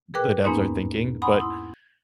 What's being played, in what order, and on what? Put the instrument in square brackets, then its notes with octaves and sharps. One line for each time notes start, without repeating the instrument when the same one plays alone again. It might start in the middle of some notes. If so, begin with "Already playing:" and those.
[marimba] G#4 A#4 B4 G5 D6 F#6
E2 G#2 A#3 B3 C#4 D#4
F#5 G#5 B5 C6 D#6
E4 C6 D#6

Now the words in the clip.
the devs are thinking. But